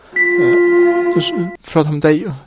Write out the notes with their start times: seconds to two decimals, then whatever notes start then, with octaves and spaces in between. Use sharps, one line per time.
0.16 F4 B6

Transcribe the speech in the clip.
eh, fra dem deg